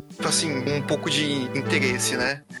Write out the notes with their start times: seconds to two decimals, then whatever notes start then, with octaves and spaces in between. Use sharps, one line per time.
0.19 A2 G3 B4
1.64 A2 G3 A4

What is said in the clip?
assim, um pouco de interesse, né?